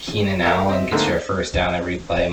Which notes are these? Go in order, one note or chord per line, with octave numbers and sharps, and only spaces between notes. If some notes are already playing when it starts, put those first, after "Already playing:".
A4 A#4 E5 F5 A#5
C4 D#5 E5
G#2 D3 A3 A#3 C4 D#4